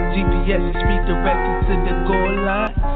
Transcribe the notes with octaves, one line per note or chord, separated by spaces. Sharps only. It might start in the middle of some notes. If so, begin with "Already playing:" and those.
Already playing: F3 F4 A4
C#4
F3
F3 F4 A4
C4
C4 F#4 A#4
F3
C4
A#4
F#3
C5
C#5
C4 C5 D#5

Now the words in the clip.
GPS is redirected to the goal line.